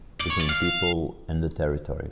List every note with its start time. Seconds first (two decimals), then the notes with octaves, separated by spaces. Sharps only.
0.20 D5
0.30 C#5
0.40 D5
0.49 F5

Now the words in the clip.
between people and the territory.